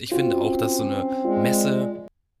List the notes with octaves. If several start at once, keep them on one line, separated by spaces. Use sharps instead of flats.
C4 C#4 F4 F#4
G#3 F4 D5